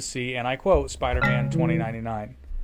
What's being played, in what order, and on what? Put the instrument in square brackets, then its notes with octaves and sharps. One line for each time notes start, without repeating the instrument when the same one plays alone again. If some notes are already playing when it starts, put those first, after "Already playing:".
[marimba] C#3 G#3 A#6
[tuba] E3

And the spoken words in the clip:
see," and I quote, "Spider-Man 2099."